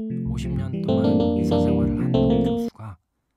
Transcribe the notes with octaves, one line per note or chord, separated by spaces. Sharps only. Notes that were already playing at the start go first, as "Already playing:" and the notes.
Already playing: A3
C3 F3
C2
C3 F3
G2
E3 G3
G2 A3 C4
E3 G3 A#3 D4
F2 A#3 D4
E3 G3
F2 A#3 D4
E3 G3
C2
C3 F3
C2 A3 C4
C3 F3 A#3
A#3